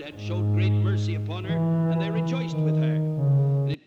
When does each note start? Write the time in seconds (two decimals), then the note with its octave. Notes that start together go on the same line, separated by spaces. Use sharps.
0.11 G#2
1.47 E3
2.51 D#3
3.18 C#3